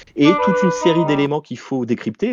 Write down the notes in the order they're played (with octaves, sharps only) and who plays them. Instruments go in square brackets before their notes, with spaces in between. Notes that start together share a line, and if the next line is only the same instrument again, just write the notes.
[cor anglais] D4
B4
D#4
G3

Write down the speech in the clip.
et toute une série d'éléments qu'il faut décrypter.